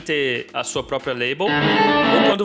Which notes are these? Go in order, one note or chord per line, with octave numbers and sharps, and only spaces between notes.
D3
D#3 G#3
A4
D4
C#3 A3
A3 C#4